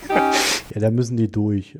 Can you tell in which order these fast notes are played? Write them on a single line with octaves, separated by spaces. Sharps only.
G4 D#4 C#4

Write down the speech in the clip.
ja, da müssen die durch.